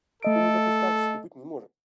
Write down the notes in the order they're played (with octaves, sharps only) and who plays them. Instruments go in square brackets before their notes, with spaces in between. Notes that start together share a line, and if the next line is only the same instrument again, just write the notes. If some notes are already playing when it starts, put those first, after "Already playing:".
[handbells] A3 D#5 D7 [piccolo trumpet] A4